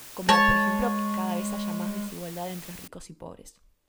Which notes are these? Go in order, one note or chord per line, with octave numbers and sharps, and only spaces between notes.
G#3 C#5 A5